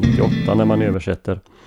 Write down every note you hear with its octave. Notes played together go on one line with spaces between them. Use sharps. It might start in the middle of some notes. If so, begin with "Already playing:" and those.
E2 C3 A#3
A3
G3
A3